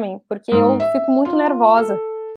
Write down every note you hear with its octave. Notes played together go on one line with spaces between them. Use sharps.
G#2
E5
F4
A4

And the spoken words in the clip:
mim, porque eu fico muito nervosa.